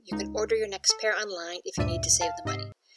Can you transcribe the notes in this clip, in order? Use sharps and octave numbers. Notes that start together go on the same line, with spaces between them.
C#2 D#4
A4
D2 G2 A#2 D5 E5 D#7
F5 A5
G#2 C3 D#5 E6 C7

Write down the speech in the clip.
you can order your next pair online if you need to save the money.